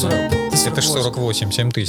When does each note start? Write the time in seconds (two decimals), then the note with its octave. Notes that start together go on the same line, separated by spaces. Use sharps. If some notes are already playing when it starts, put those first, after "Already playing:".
Already playing: C3
0.10 D2 D#4
0.32 D2 A#4
0.52 D#3 G4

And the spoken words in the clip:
40, ты Это же 48. 48, 7 тысяч.